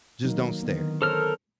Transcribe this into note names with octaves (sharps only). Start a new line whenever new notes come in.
D#3 F#3 A#3 D#4
D3 D#3 B3
A4 A#4 C5 C#5 F6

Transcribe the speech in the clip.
just don't stare.